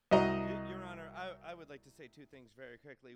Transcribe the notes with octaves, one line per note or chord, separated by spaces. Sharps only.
C2 F#4 D#5 A#5